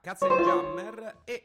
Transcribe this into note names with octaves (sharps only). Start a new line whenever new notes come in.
C#5
C5
F4
C#5